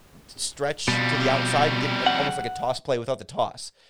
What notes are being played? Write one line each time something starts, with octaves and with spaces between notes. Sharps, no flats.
F2 B2 G3
F#5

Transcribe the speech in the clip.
stretch to the outside, get um, almost like a toss play without the toss,